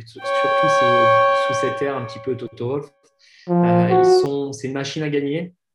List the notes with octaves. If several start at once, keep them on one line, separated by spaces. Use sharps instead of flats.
C#5 G5
F3
F#4